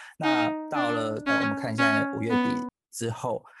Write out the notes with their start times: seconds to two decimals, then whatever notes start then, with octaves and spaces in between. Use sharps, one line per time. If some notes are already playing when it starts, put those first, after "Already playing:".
0.24 D#4
0.75 D4
1.27 C#4
1.78 C#4
2.30 B3